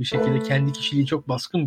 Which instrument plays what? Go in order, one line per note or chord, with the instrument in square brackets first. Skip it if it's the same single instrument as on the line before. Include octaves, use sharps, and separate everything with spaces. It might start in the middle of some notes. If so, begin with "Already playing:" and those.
[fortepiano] A3 B4